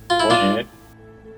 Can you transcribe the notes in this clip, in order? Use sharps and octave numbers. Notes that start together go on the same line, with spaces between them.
F4
E4
D4 F4